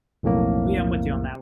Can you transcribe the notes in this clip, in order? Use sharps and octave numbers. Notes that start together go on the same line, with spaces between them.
B1 F2 A2 A#3